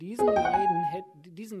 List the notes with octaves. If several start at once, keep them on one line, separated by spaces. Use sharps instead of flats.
G#4
D#5
G5
F#5
G#5